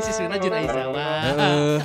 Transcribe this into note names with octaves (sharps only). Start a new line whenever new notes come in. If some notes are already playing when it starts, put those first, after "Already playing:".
Already playing: A3
G3
F#3
A3
C3
A#2
C3
C3
D3
D#3